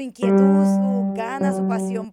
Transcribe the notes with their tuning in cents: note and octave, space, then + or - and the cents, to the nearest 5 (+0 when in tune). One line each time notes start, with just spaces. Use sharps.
G3 -5
G3 -45